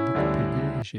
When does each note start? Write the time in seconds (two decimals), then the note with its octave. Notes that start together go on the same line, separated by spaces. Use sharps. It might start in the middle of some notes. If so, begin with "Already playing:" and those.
Already playing: C#4 E4
0.15 D2 D3 G3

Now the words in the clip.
beaucoup aidé. J'ai